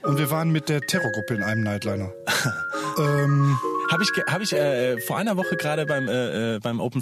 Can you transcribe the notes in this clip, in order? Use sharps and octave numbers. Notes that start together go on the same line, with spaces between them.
D#4 G#4 C#5 D#6
A#6
F4 C5 G#6
G#6
F4 A#4 C#5
F#6
F6
F6
D#4 G#4 C#5 D#6
C6
C#6
G#6
A#6
D#6
C#6
C6
D#4 F#4 A#4 C6
C#6
F6
F#6
G#6
F#4 A#4 C#5
A#6
F4 G#4 C5 G#6
G#6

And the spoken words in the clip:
Und wir waren mit der Terrorgruppe in einem Nightliner. ähm, Habe ich, hab ich äh, vor einer Woche gerade beim, äh, äh, beim Open